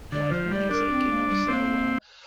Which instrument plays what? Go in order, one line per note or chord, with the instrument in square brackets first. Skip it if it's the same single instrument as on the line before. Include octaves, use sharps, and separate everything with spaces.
[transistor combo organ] D3 [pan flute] D5
[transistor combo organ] F3 [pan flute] C5
[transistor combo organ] G3 [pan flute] D5
[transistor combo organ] D4 [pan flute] A#4
[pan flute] C4
A#3
G3
[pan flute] A#3 [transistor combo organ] C4